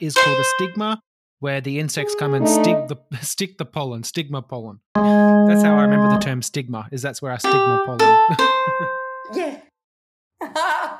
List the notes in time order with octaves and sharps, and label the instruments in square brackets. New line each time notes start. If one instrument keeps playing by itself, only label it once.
[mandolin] C5 C6
[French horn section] G#4
A3 D4 D#4
[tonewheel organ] G#3
[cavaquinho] G4
A4
C5